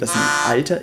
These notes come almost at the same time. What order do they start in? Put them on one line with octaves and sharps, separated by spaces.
F3 D3 D4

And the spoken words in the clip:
das ein alter,